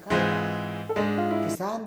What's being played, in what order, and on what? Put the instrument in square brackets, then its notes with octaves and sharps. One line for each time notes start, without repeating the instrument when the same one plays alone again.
[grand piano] G#2 E3 G#3 C4 F4 [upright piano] G#4
[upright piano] A4
[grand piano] G#2 G#3 D4 [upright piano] G#4
[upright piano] F4
E4